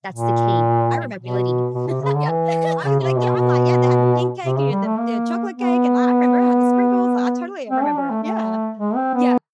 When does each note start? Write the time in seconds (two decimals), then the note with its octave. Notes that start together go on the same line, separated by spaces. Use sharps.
0.12 A#2
1.21 B2
1.74 B2
1.88 C3
2.02 C#3
2.15 D3
2.28 E3
2.82 C#3
3.00 C3
3.19 B2
3.36 B2
4.45 C3
4.58 C#3
4.72 G3
4.85 A3
4.98 A#3
5.53 B3
7.70 C4
7.83 D4
7.97 C#4
8.10 A3
8.23 A3
8.77 G#3
8.96 C4
9.15 B3